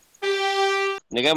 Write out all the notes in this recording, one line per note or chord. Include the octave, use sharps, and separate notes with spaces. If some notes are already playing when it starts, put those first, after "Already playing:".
G4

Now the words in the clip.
Negara